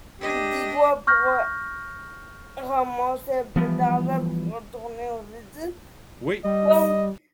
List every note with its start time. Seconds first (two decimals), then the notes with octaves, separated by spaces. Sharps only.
0.21 D4 G4 D#5
1.07 C#6 F6 G6 A#6
3.56 E3 F3 G3 B3
6.44 G3 D#5